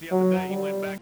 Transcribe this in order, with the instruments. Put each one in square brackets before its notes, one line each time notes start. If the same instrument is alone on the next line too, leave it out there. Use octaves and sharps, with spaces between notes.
[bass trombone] F#3
G3